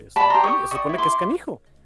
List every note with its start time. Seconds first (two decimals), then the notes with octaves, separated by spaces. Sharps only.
0.16 D5 A5 B5
0.30 G4 A#5 C6
0.44 C#6 D#6
0.53 G4
0.71 D5 C#6 D#6
0.89 E4
0.98 C6 D6
1.08 E4